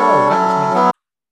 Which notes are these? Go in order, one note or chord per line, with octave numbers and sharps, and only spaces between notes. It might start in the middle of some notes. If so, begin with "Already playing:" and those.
Already playing: G3 D4 A4 C#5
F#3 C#4 E4 A4
F#3 B3 E4